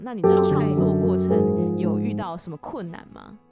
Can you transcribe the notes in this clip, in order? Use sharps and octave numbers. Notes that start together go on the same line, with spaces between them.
F#2 G4 A4
D3
F#2
F#2
G#2 G#4 A#4
F3
G#2